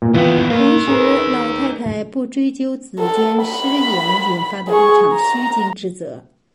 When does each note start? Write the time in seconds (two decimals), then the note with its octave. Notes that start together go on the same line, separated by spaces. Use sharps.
0.02 A#2
0.14 D#2 E3 B3 F4 G5
0.50 A#3 D#4 F5
0.88 G#4 A#4 B4
3.00 A4
3.44 B5
4.69 G#4 C#6
5.14 A#5